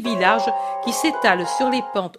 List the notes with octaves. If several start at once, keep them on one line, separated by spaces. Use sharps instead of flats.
C5 C#5 E5 C#6
G3 A#5
G#3 C5 A5 C#6
B4 C5
F5 G#5 A#5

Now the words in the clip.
village qui s'étale sur les pentes